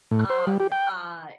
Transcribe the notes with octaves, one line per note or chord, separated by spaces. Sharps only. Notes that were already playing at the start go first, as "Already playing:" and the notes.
A2
C5
G3
G4
G5